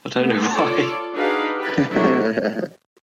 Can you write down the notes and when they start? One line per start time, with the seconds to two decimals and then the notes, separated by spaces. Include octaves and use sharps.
0.19 A3 B3
0.54 F4 A4 C#5 D5
1.13 D4 D#4 F#4 G#4 B4 F5
1.57 G4 B4
1.90 F#3 G#3 A3 D4 E4